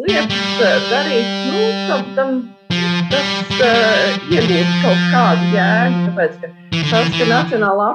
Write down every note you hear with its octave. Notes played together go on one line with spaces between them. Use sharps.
A3
G3
F3
G3
G3
A3
G3
F3
E3
F3
E3
D3
E3
E3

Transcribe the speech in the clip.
lietas darīt, nu, tam, tam tas uh, iegūst kaut kādu jēgu. Tāpēc, ka tas, ka Nacionāla